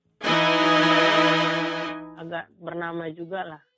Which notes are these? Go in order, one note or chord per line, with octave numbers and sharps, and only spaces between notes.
E3 D#4 E4 D#5 G#5